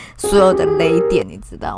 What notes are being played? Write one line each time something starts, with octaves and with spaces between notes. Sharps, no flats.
G#4
G#4
G4
G#4
A#4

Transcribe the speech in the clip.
所有的雷点，你知道？